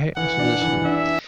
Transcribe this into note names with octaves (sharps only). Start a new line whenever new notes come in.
E3 F#5
D4
E3
D4 E5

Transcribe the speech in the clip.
have, osv. osv.